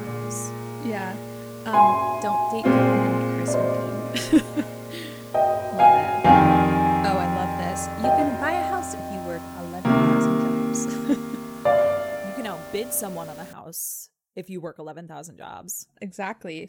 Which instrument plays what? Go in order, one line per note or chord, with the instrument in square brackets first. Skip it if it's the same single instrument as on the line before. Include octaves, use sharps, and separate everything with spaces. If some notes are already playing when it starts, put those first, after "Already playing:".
Already playing: [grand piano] A#2 G#3
[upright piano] G#5 C6
[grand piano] A#2 G#3 C4 F4
[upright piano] D5
C5 D#5
D#5 G5
F5 G#5
[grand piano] F2 D#3 G3 [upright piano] F5 G#5
[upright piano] D#5 G5
[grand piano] C3 D#3 A#3
[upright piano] D5 F5